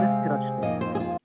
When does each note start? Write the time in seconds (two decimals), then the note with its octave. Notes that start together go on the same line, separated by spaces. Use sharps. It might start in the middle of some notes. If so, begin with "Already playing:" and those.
Already playing: C3 G#3 C4 F5
0.62 F2 F3 A#3 D#4 D#5
0.81 C5
0.95 G#4
1.00 F4